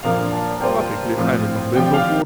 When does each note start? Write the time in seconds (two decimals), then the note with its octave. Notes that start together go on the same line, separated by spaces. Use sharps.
0.03 A#2 F3 A#3 D4 F5
0.32 A5
0.61 G3 A#3 F4 C5 G5
1.17 A2 F3 C4 F4
1.75 D3 F3 C4 G4 G5
1.93 F5